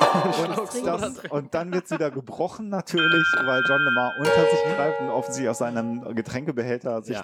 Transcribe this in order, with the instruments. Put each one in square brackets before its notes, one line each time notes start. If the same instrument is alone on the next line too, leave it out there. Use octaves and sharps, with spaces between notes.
[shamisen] F#3 G4 D5
[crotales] F6 G6 D#7 G7
[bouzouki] C#4 A#4